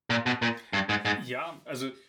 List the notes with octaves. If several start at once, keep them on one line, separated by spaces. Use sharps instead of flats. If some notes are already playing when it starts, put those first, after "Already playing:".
A#2
B2
A#2
G2
G#2
G#2